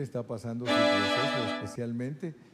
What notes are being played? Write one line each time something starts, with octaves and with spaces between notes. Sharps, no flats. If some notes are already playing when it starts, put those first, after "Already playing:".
B3 D4 D5 E5 G#5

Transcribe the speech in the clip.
está pasando su proceso, especialmente